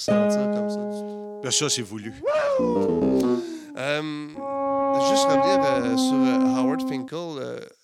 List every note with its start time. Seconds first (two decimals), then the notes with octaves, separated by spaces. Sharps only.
0.08 G#3 D#5
2.59 A#1
2.75 G2
2.88 E2
3.01 C2
3.23 B2
4.39 C#4
5.84 C4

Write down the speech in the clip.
sentir comme ça du tout. Ben, ça, c'est voulu. Euh, juste revenir euh, sur Howard Finkel.